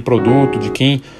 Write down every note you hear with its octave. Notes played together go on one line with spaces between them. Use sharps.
G#1 F#2 D#3 F#4
G#4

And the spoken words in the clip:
produto, de quem